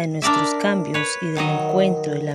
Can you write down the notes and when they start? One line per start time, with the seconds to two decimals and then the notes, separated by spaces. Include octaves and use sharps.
0.22 D4 A#4 D5 E5
0.94 B4 C#5
1.37 D#3 F#3 D#5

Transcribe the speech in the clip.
de nuestros cambios y del encuentro de la